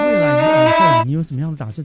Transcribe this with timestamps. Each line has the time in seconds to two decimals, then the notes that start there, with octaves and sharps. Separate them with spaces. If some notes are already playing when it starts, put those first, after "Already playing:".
Already playing: D4
0.39 D#4
0.67 E4